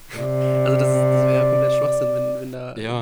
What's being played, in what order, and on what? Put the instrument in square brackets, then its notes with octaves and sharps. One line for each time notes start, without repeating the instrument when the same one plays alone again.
[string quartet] C3 [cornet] D5